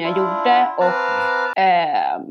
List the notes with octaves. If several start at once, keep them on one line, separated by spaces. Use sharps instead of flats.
D4 E4 F4
C4 B4 F5 A5 A#5 D6